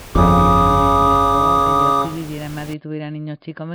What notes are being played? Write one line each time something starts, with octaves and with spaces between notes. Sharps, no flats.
G1 F2 C#3 D6 D#6